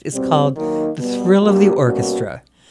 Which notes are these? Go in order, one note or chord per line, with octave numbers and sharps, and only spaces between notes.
E2 B2 G3 C4
D#3 F#3 A#3 D#4
B2 G3 B3
F#3 A#3 D4 G4
B2 G3 A#3 C#4 F#4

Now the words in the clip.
is called The Thrill of the Orchestra.